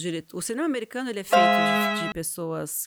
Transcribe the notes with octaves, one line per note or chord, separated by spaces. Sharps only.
G#3 C5 E5 F5